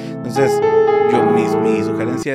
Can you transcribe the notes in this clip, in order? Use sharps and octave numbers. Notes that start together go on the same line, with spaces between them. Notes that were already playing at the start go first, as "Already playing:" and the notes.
Already playing: C3 E3 A3 A4
G#4
A4
G#4
A2 E3 G3 G#4
A4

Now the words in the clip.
Entonces, yo, mi, mi sugerencia